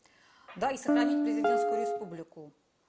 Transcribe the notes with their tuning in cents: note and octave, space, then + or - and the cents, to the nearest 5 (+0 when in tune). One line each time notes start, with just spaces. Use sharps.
D4 +0 E5 +30
G#4 +0 F5 +0